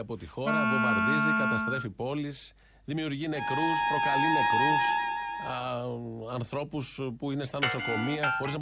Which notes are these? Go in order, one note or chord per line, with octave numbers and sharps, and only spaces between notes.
A3 F6
G#5 A#5
A#4 C5 D5 E5 F#5
B3 D4 F5 F#5
G5 A5 F6
E5 G#5 A5 C6